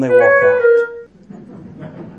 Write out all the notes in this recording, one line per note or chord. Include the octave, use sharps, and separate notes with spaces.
B4
C#5
B4
A#4